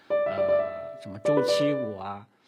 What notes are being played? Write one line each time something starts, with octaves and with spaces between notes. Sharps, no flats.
D5
E5
D5
D5
E5
D5
B4
D5